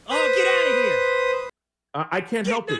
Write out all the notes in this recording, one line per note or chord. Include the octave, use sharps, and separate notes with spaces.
B4 C5 D#6